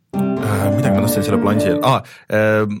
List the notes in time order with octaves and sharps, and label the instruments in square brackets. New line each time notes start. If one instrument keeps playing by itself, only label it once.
[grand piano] C3 [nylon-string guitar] G3
[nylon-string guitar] D3 [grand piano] C4
[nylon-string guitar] C3 [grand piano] D4
[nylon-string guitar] A#2
[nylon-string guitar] G2 [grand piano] D4
[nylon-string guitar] A#2
[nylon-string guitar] D3 [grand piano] D4
[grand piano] A#3
D4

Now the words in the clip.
midagi ma tahtsin selle bilansi ah,,